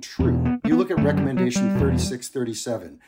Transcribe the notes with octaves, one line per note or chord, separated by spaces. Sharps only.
E2 B2 C4
B3
A3
B3
F#2 D3 A3
G3
F#3
G3
E2 B2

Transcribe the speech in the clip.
true. You look at recommendation 3637,